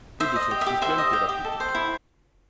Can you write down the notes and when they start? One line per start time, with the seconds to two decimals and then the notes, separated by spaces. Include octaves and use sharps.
0.20 C5 E5
0.36 D#5
0.51 G4
0.61 E5
0.67 G4
0.82 C5 E5
0.98 D#5
1.13 G4
1.29 G4
1.45 A4
1.60 C5
1.75 E4